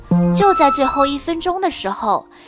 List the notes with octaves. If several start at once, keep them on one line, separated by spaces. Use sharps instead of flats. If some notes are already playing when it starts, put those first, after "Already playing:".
F3
E6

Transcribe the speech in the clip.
就在最后一分钟的时候，